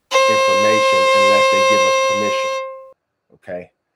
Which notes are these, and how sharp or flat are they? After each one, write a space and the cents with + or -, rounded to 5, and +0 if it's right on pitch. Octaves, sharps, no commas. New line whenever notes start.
C5 +25